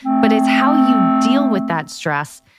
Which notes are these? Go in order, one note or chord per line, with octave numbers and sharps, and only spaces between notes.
A3 C4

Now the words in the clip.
but it's how you deal with that stress